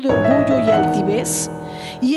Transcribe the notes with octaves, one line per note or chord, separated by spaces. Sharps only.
A#1 G#2 E3 C#5
E5
D#5
E5
E5
E1 E2 D#3 F#5